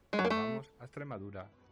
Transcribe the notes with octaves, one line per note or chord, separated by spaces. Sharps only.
G#3
F#3
A#3
A3